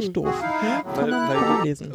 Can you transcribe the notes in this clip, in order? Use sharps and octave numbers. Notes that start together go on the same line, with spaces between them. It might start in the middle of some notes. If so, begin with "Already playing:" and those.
C4 F#4 G#4
D#4 E4 F5
E2 A2 F#3
E4 F#6
F2 B2 G4 A4 A#5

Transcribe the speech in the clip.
nicht doof. Ja? Weil, kann man, weil kann man lesen.